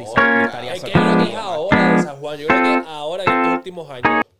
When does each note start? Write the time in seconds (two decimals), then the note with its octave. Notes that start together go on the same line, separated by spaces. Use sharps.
0.17 A#3 C#4 F4 A#4 C#5
0.95 F3 G#3 B3 D4
1.72 F3 G#3 B3 D4
2.50 C4 F4 A4
3.27 C4 F4 A4
4.05 A#3 D#4 G#4 C#5